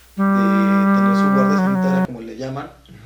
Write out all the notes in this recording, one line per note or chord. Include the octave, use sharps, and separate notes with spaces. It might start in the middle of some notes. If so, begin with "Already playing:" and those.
G3
F#3
G3
F#3